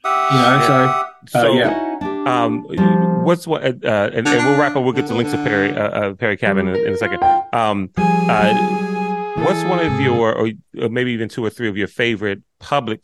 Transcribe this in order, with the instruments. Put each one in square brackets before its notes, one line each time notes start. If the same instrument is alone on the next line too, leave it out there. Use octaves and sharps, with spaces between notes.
[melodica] G4 E5 F#5 D#6
[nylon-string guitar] C#4 D#4 E4 F#4 F#5
D4 G4
F3 G3 C5
[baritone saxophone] D3
D4
D3
B3
D3
[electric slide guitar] G3
A#4
F4
[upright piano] G5
[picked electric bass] F3 G3 [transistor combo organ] G#4 [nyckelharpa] G#5
[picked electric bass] F#3 G3
[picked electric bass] E3 [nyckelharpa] A4
[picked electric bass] G#2 C3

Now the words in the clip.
You know, Yeah. so uh, So, yeah. um, what's what? Uh, and, and we'll wrap up. We'll get to links to Perry, uh, uh, Perry Cabin in, in a second. Um, uh, what's one of your, or, or maybe even two or three of your favorite public